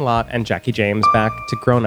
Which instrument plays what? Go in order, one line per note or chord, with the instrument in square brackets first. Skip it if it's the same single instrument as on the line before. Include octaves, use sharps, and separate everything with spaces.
[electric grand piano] D6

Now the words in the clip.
Lott and Jackie James back to Grown